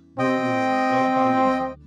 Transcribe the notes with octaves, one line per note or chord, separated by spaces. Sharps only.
C4 D#5 G5